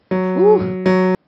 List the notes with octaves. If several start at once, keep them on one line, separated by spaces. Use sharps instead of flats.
F#3
F#3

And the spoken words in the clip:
¡Uf!